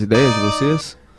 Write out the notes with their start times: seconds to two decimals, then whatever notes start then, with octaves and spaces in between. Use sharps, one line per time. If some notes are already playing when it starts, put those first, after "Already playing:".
0.15 D#4 D5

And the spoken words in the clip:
ideias de vocês?